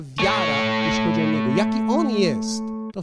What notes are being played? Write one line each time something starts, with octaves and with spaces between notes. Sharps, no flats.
A3 C#5